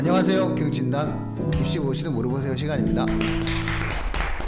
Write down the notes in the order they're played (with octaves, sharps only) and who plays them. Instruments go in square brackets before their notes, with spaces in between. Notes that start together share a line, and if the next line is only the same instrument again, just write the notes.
[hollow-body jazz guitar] C#3 E3 [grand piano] F#3 B3 D#4 G#4 B4
[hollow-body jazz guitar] B2 D#3
A2 C#3
[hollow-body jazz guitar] A2 [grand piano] D#3 F#3 C#4 F#4 B4
[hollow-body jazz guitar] G#2
F#2
G#2
F#2
[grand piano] E3 A3 E4
[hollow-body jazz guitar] G#2
A2
A2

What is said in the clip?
안녕하세요. 교육진담 입시 무엇이든 물어보세요 시간입니다.